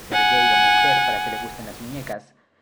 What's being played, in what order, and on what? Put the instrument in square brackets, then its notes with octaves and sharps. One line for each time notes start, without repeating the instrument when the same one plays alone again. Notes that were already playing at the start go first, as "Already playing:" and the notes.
[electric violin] F#5 G#5